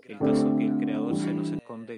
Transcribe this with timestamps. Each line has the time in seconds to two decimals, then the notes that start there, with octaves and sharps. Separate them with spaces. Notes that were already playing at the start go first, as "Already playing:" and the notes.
0.20 D3 A3 C4 G4 D5
1.09 E3 G3 D4